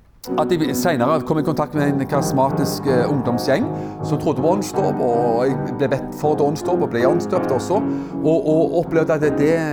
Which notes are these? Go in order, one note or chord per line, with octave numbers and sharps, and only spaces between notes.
B2 F#3 B3
B2 F#3 B3
B2 F#3 B3
B2 F#3 B3
A#1 G#2 D#3 G3
A#1 G#2 D#3 G3
A#1 G#2 D#3 G3
A#1 G#2 D#3 G3
G#1 G#2 D#3 F#3
G#1 G#2 D#3 F#3
G#1 G#2 D#3 F#3
G#1 G#2 D#3 F#3
D3 G3 B3 D#4
D3 G3 B3 D#4
D3 G3 B3 D#4
D3 G3 B3 D#4
G#2 F3 G#3 C4 F4
G#2 F3 G#3 C4 F4
G#2 F3 G#3 C4 F4
G#2 F3 G#3 C4 F4
F#2 C#3 E3
F#2 C#3 E3
F#2 C#3 E3
F#2 C#3 E3
C#2 B2 G#3 C4 D#4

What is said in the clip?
at jeg senere kom i kontakt med en karismatisk eh, ungdomsgjeng som trodde på åndsdåp. Og jeg ble bedt for et åndsdåp og ble åndsdøpt også. Og, og, opplevde at det,